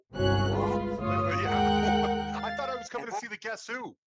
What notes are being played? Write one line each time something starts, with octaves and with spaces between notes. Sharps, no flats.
G1 C2 F#3 C#4 F#6
G#3 F4 B4
G1 A2 F4 C#5 D#6
D#2 G#3 A#4 F#5 G5 F#6
F5 A6